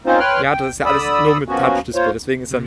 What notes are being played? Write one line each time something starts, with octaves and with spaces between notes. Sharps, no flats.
A#3 C4 C#4 D#4 F4 C5
B4 C#5 G5 C6 F6 F#6
G5
D3 D5 B5 D#6 E6
F3 A#3 B3 C#4 F#4
A#3 F4 C5 C#5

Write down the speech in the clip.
Ja, das ist ja alles nur mit Touch-Display, deswegen ist ja Mhm.